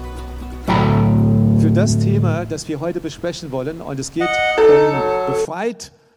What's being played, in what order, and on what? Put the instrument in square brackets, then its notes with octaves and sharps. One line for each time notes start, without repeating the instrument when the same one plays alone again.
[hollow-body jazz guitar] D2 A2 F#3 G5 A#5 B5
[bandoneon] D#5 F#5
[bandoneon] D#4 [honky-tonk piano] A4
[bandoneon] F#3